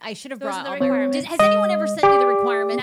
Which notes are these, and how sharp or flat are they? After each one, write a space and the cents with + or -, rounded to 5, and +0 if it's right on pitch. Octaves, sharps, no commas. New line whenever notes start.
C4 -30 C#5 +0
G#3 -35 D#5 +0
G4 +30 D5 +0 D6 +0